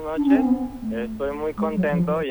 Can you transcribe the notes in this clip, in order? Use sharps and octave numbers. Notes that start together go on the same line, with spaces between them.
D4
C#4
C4
B3
A3
G#3
F#3
E3
F3